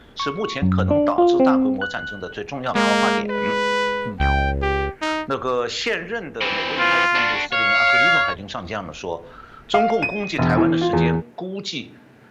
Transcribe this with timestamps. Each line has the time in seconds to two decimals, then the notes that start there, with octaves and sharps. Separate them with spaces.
0.20 C#6
0.62 F#2
0.91 D4
1.18 F4
1.40 C4
1.81 F#6
2.75 G#3 A#3
3.30 B4
4.20 C#2 G5
4.62 G4
5.02 D#4
6.41 E3 C4
6.79 F4
7.15 D4 F#4
7.53 C#5 F5
9.74 F5
10.03 D#7
10.38 E1
10.57 E3
10.81 F4
10.93 E2